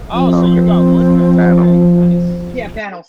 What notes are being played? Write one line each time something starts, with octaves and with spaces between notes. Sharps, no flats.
F3 C4